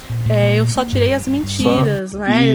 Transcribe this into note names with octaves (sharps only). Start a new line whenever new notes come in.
A#2
A#2
A#2
A#3
A#3
G2
G2
G2
G2
G#3
C#3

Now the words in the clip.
É, eu só tirei as mentiras, Só- né?